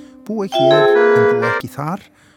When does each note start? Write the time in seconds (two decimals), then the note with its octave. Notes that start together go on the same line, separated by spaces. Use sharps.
0.52 F4 E5 G5
0.71 C4 G#4 A4
0.95 A#3 B4
1.42 A#4 C5 D5